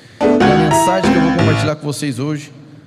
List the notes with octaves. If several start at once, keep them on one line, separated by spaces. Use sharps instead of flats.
A3 B3 D4
C#2 F#4 F#5 G#6
E4 A#5
C#2 C4
A1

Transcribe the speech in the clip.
E a mensagem que eu vou compartilhar com vocês hoje